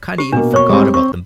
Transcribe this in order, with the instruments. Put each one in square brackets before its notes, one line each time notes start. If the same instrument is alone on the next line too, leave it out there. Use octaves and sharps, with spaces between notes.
[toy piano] G4
[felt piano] B2 A#3 [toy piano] D4
[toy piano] C#5 C#6
[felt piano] G3 G#3 C4
[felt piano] C4 [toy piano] C#6